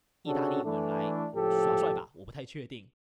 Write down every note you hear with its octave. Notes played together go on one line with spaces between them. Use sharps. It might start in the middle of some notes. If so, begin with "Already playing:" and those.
C3 C#4 D4 F#4 G#4 A4
E3 A3 D4
C#2 A2 F3 G4 A4